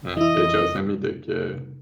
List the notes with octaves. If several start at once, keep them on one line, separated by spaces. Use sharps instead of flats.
E3 E4 D#5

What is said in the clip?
اجازه میده که